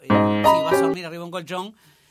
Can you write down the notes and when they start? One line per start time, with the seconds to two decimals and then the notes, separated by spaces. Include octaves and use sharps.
0.10 G#2 D#5
0.44 D#5 A#5 B5
0.71 C#4 G4